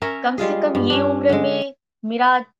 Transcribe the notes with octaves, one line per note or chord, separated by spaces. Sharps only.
C#4 A#4 C#5 E5
G3 G#3 F4 G#4
G2
C#4 D4
D3 G#3